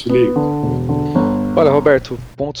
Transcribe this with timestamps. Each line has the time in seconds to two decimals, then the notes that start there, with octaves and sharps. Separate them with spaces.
0.09 B3
0.36 D3
0.63 E1
0.89 D3
1.15 G1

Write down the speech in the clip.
Felipe? Olha, Roberto, ponto